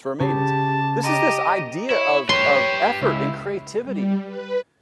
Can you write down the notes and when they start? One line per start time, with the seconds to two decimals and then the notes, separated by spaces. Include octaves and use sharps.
0.20 C#3 G4 A5
1.03 G4 D#5 A#5
1.90 E4 C#5
2.29 G4 B4 C#5 C6
3.02 C#2 E4
3.85 G3
4.25 B4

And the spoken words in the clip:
for her maidens. This is this idea of, of effort and creativity.